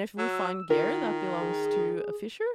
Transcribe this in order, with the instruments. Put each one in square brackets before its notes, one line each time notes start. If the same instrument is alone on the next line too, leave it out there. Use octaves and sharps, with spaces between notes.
[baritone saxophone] F#3 [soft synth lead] E6
[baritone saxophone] D#3 [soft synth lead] F4 [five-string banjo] A#4
[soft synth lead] G#4